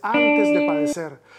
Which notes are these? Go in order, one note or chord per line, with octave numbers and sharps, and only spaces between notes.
D4